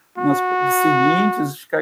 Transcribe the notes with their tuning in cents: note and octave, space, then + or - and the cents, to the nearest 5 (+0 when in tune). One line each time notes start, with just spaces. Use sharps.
F#4 -20